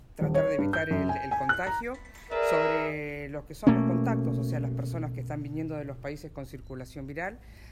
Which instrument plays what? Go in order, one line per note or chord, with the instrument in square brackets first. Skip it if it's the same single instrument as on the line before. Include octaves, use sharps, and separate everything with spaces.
[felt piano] D#1
C#5
G2
G6
F#2
G#5
G#5
F#6
A#5
[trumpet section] G#4 B4 E5 [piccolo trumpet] A#4 [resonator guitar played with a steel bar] D5
[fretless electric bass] B2 A3 A#3 C#4